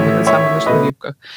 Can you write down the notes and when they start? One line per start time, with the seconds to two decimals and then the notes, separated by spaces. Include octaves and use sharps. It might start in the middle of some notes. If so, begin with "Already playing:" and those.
Already playing: A1 A2 E3 A3 C#5 E5
0.27 C#5 E5
0.66 B2 A3 B4 D#5